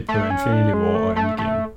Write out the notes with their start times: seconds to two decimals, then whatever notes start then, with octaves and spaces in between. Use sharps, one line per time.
0.08 A3
0.30 C#4
0.53 D4
0.74 G#3
0.95 A3
1.16 A3
1.38 A3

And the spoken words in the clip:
på Infinity War og Endgame.